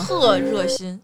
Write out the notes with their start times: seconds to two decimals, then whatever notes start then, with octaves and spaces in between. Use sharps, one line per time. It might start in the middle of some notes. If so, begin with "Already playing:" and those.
Already playing: C#3
0.09 C5
0.23 D#3 C#4 C#5
0.35 F3
0.46 D#3
0.56 F3